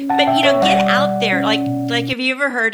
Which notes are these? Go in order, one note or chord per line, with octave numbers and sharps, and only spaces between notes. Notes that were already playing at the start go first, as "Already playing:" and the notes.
Already playing: C#4
F#5 A5
B2 E5 G5
C#5 E5
G3 D5 F#5
B2
C#4
B2